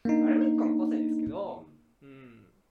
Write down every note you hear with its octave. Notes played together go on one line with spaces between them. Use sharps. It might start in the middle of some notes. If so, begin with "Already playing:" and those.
A#3 D4 D#4